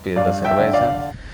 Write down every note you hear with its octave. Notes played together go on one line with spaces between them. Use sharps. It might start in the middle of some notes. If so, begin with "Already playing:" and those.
G2 D5 F5
E5 G5
D3
D5 F5